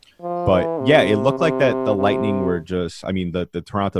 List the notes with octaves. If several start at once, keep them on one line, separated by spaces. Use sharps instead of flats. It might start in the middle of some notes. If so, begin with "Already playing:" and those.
F3
E3
C3
C3
C3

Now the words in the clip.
but yeah, it looked like that the Lightning were just I mean the the Toronto